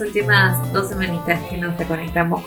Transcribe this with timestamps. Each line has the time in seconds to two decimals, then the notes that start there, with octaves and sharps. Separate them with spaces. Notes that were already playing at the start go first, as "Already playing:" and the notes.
0.18 B2 F3
0.36 D4
0.54 F2
0.72 A2 B3
0.89 F3
1.08 D4
1.25 A3
1.43 F3
1.60 F3
1.79 C#4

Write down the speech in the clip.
últimas dos semanitas que nos reconectamos